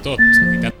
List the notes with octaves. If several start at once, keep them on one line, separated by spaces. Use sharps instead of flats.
A#3 A6
F3